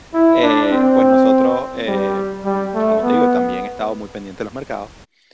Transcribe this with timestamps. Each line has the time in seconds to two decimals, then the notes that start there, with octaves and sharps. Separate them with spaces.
0.14 E4
0.42 D4
0.72 C4
1.87 G3
2.45 G3
2.75 A3
3.03 B3